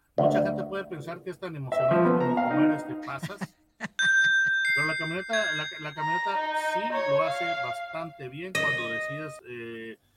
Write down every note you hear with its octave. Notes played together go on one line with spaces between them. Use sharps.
D2
E5
F3
B3
A#5
F5
D#4
G6
C7
G#6
A#5
D#4
C#5
F5
D#5